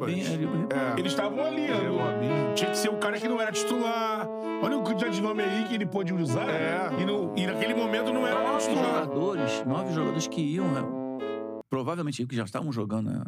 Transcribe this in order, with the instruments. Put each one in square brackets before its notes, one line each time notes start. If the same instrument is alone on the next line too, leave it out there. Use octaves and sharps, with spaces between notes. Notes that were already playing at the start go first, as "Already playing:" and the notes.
Already playing: [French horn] C#3
[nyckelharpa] C4
C4
C#4
[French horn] C3 [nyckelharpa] D#4
[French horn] G#3 [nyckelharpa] E4
[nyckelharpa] F#4
E4
F#4
[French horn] A3 [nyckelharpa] A4
[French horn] A3 [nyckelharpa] G#4
[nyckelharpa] E4
[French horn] G#3 [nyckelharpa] E4
[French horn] A3 [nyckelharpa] F#4
[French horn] F#3
E3
[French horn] G#3 [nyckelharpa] E4
[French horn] G#3 [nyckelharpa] C#4
[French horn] C#3 [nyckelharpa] C4
[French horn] G#2
[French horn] A2 [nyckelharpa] A3
[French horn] D#3 [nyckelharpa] C4
[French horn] C#3
[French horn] A2 [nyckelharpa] C#4
[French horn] C3
[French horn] A2 [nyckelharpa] C4
[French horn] A2 [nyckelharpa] C4
[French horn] C3
[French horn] A2 [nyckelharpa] G#4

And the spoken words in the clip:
Robinho, é, Diego Ribas. é, Eles estavam ali, ó. Diego Robinho. Tinha que ser o cara que não era titular. Olha o quantidade de nome aí que ele pôde usar. É. E, não, e naquele momento não era nem o nove titular. jogadores, nove jogadores que iam, provavelmente que já estavam jogando, né?